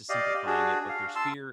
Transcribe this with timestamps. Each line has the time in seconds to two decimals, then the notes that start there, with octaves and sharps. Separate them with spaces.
0.09 G4 D5 D#5 F5
0.46 D4 F#4 G#4
0.89 F5
1.16 A5 C6 E6